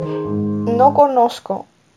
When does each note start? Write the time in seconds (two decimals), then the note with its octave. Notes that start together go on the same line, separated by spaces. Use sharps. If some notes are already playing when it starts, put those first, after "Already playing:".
Already playing: D#3 G#4 C5
0.25 G#2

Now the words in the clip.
no conozco